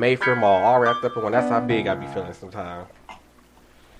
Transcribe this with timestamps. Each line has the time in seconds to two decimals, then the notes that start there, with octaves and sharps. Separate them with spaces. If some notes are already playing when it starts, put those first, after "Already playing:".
0.21 B5 F6 G6 G#6 B6 C#7
0.86 D6 G7
1.32 B3 D4
1.70 C#2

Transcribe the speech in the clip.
Mayfair Mall, all wrapped up in one. That's how big I be feeling sometimes.